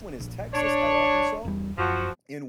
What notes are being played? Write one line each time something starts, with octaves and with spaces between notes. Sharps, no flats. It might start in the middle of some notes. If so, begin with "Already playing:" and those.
A#1
D4 C#5
E2 G3
F#2 F3 F#4